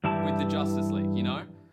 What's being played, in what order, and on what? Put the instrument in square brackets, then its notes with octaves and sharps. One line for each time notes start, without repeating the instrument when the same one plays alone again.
[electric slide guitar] G2 E3 E4 G4 A5